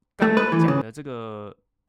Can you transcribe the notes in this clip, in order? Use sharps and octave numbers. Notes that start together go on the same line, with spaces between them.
A3
B4
E3
C#3